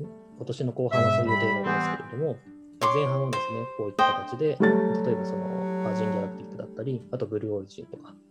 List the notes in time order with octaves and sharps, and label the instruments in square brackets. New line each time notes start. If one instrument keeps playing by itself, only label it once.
[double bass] G#2 B2 [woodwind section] E5
[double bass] G3 [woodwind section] B5
[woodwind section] E3 B3 C4
[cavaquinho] C#5 C6 D6
C5
C5 D#5 G5
[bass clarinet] F#3 [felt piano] G3 A3 A6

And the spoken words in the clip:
今年の後半はそういう予定がありますけれども、前半はですね、こういった形で、例えばそのバージン・ギャラクティックだったり、あとブルーオリジンとか、